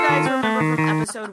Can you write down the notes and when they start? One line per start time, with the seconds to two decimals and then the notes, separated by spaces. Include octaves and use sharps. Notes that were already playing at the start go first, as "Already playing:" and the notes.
Already playing: F4 A4
0.09 D#3
0.26 C4
0.43 A3
0.60 D#3
0.78 D#3